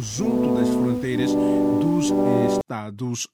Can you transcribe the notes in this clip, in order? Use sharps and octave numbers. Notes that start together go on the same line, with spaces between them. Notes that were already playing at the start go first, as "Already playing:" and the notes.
B2 A3 B3
B2 G3 D4
B2 G3